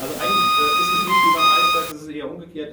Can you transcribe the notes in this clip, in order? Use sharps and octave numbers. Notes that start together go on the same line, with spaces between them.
D#6
C6
D#6